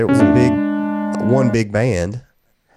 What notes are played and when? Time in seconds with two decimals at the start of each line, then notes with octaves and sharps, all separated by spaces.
0.09 C#4
0.19 A3 D4
0.56 G#3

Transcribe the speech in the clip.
It was a big, one big band.